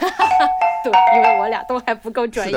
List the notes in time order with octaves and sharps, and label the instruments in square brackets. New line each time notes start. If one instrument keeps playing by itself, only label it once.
[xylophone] A5
F#5
F5 A5
F#5 A#5
F5
F#5
F5 A5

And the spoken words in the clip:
对，因为我俩都还不够专业。